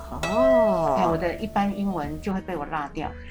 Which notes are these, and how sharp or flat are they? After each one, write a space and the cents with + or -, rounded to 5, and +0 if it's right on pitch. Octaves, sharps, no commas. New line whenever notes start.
E5 -20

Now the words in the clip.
哦，我的一般英文就会被我落掉。